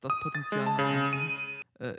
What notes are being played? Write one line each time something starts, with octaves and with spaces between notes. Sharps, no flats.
D#6
A6
G#3
A5
C#3
D#7